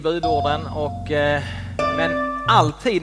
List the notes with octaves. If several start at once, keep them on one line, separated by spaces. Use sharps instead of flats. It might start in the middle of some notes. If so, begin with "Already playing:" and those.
F#1 C#2 F#2 F5
C4 D5
B2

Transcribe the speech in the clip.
budorden och eh, men alltid